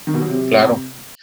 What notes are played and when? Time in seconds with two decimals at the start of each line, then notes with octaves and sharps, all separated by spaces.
0.07 D#3
0.14 B2
0.21 F#3
0.28 C3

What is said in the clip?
Claro.